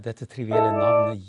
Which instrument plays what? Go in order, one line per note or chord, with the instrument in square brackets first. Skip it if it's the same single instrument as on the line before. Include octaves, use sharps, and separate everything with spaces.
[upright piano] E4 A4 D#5
[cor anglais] D5